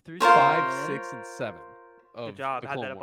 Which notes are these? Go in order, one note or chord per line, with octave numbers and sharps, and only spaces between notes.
F4 A#4 C5 C#5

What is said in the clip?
through seven. five, six, and seven. Good job. the Had that up